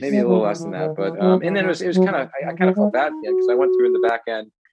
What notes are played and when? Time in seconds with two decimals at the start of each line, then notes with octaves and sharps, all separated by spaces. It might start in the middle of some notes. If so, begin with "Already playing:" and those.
0.09 G#3
0.25 F#3
0.42 E3
0.58 E3
0.75 D#3
0.97 E3
1.19 F#3
1.42 E3
1.59 E3
1.92 F#3
2.08 E3
2.41 E3
2.58 F#3
2.75 G#3
2.91 E4
3.08 D#4
3.25 F#4